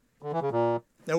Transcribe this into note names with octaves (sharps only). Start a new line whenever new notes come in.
D3
E3
C#3
A#2